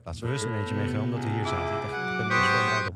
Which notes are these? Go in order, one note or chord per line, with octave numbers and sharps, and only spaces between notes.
A2
C3 B3
C#2
E4 G#4 D6
F#3 F#5
B3 G4 C5 C#6 D#6